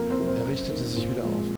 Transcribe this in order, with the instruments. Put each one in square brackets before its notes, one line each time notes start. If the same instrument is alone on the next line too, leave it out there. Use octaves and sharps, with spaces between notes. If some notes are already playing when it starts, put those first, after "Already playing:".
Already playing: [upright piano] F2 A#3 A#4
C4 C5
C3 F#3 A#3
C4 C5
F#2
D#3 A#3
A#2
F3 G#3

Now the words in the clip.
Er richtete sich wieder auf.